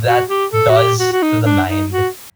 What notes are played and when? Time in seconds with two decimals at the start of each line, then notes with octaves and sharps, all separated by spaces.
0.07 F#4
0.29 G4
0.52 A4
0.69 F#4
0.76 G4
1.00 F#4
1.12 F#4
1.22 D#4
1.45 D4
1.69 D#4
1.92 F#4